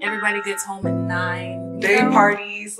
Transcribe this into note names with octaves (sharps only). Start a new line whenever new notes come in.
A5 E6 F6 G6 G#6 A#6
A2 F3 C4 B4 E5
F3 A3 C4 D4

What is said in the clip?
Everybody gets home at nine. you Day know? parties.